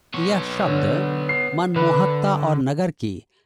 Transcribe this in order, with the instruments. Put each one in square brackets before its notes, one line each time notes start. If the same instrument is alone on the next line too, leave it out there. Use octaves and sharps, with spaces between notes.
[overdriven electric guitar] B3 C#5
[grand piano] D3
C7
[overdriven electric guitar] D3 [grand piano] B4